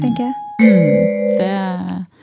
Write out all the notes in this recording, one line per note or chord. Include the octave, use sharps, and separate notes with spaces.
G#5
G#3 B4 C5 D5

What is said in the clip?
tenker jeg. Mm, det,